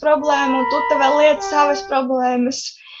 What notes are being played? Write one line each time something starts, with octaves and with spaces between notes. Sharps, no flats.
A#4 B5
G4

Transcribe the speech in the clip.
problēmu, un tu te vēl lieti savas problēmas.